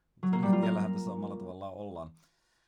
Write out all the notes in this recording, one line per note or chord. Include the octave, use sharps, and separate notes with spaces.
F#3
A#3
G3
F4
A#4